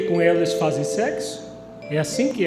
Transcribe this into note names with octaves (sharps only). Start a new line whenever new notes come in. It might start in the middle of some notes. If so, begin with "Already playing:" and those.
Already playing: A4
C5
E5
D5
C5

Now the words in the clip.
com elas fazem sexo? É assim que